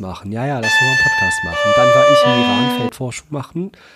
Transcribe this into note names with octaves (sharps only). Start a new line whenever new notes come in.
A5
D5
B3